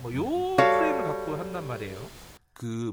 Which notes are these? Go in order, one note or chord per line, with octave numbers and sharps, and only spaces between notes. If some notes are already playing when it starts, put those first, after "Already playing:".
G3 F#4 A4 C#5 F5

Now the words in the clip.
뭐요 프레임을 갖고 한단 말이에요. 그